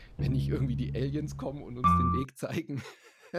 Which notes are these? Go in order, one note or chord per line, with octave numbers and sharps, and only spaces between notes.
C#2
F2 D6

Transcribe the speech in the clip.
wenn nicht irgendwie die Aliens kommen und uns den Weg zeigen